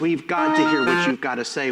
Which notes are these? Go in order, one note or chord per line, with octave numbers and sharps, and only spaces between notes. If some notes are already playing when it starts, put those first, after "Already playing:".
D#4
A#6
F6
F3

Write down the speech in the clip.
We've got to hear what you've got to say.